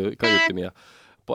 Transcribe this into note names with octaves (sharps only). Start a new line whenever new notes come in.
E4